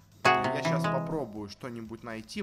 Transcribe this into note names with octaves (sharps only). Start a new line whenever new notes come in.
C3 F#4 G#4
C3
E3
G#3